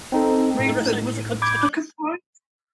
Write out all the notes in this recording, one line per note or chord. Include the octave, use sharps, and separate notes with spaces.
C4 D#4 A4
A2
B5 D6 G6 G#6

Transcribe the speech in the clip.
recent was it the